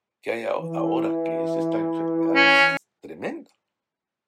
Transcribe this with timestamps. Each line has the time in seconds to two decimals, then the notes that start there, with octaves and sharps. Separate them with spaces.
0.60 E3
2.35 C#4